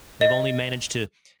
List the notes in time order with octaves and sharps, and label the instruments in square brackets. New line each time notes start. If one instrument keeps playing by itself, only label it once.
[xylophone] D#5